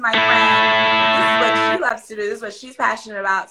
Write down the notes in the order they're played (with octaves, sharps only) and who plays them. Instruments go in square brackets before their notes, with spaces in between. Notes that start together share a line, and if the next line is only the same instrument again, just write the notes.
[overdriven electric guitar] A3 E4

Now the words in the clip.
my friend this is what she loves to do. This is what she's passionate about.